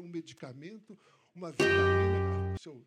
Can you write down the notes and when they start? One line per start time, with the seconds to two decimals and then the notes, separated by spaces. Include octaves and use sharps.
1.60 F#2 G4 D#5 G5